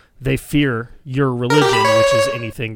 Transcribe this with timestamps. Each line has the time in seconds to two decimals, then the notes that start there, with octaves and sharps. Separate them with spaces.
1.50 A#4
1.62 G4
1.73 B5
1.85 C#5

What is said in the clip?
They fear your religion, which is anything